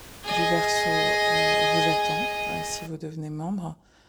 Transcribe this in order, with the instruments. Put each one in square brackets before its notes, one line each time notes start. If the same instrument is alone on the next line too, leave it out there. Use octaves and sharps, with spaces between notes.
[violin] G#4 D#5